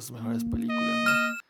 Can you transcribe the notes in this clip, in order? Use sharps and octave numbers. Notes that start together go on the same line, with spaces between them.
A#3
D#5
F6 E7